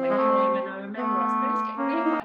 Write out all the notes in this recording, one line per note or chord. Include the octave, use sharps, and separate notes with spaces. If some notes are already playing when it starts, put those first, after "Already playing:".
Already playing: C4
G#3
A3
A3 B3
A#3 C#4
E4
D#4